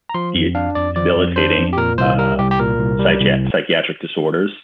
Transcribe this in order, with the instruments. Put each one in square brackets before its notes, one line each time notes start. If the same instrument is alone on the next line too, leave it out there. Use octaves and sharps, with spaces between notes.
[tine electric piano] A#5
F3 C6
F2
D4 F5
F2 D5
F3 D5
F2
D4 C5
F2
G4
A#2 A#4
C2 C5
G3 A#4
C2 G4
G4
A#2 A#4
C2
G3
C2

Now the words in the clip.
de- debilitating uh, psychiatric disorders.